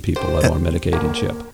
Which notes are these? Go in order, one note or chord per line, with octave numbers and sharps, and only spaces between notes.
G4 C5
A#3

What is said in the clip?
people that are on Medicaid and CHIP.